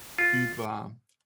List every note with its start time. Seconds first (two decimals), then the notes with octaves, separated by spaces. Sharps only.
0.18 F4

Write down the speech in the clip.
über